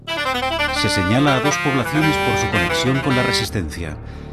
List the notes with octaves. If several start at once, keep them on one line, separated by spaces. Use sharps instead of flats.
E4
D4
C4
B3
C4
E4
D4
C4
D4
F3
G3
A3
G3
F3
E3
F3
G3
F3
E3
F3
E3
F3
G3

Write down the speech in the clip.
Se señala a dos poblaciones por su conexión con la resistencia,